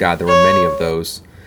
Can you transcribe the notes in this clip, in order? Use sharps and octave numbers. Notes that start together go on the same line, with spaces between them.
C#5